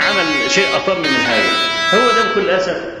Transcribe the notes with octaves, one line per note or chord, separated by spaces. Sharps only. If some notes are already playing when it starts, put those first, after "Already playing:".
C#4
D#4
F#4
E4